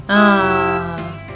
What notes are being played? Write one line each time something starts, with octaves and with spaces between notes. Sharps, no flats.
E4 G4 E6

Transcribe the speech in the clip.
あ